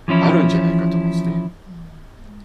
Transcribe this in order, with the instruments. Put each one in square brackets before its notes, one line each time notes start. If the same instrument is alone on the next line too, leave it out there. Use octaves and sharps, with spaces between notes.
[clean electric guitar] E3 F3 C#4 E4